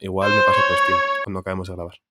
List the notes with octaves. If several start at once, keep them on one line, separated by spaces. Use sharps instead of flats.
C5
C#5